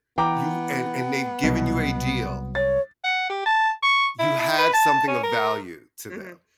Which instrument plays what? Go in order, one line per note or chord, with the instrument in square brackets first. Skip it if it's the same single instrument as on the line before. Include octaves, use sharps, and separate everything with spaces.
[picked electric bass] E3 [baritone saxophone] B3 [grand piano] G5 A#5 D6
[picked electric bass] C2 F#3 [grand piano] B2
[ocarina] C#5 [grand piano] A6
[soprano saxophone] F#5
G4
A5
C#6
E4
E4
B4
A5
C#4
A#4